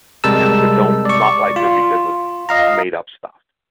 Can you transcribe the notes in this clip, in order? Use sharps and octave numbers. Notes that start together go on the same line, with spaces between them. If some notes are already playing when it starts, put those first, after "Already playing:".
C3 G3 G#3 A#4 A5 E6
D5 C#6
F4
D#5 F5 A#5